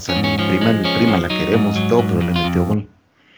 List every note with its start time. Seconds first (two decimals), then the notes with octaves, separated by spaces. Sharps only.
0.09 C#4
0.16 G#2
0.24 C#4
0.39 F3 C#4
0.61 G#3
0.84 F3 C#4
1.08 F3
1.30 F#3 D#4
1.53 G#2
1.76 F#3
1.99 G#2
2.21 F2
2.36 F4
2.44 F2